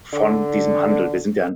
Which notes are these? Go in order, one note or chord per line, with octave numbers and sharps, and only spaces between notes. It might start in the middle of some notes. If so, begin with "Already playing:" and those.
D3